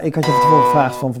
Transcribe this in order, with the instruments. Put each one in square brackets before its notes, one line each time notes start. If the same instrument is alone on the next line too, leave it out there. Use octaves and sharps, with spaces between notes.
[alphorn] B2 [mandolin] B5